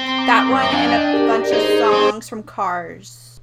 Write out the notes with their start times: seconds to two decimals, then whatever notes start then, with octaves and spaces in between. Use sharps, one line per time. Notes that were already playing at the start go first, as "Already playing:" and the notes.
Already playing: C4
0.08 C6
0.18 A#5 D6
0.46 G5 A#5
0.63 C4
0.72 D4 F5 G#5
0.92 D#5 G5
1.13 G4 A#4
1.32 G4 A#4
1.43 D5
1.52 D#4 G#4 C5
1.93 C4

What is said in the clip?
That one and a bunch of songs from Cars.